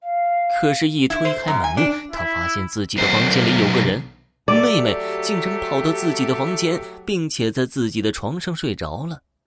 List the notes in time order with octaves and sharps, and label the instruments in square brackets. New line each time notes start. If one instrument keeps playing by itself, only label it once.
[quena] F5
[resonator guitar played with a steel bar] E4
C5
F#2
G#5
D4
[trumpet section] E4
[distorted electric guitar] B1 C5
[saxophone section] F#3 A3 G4 [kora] D5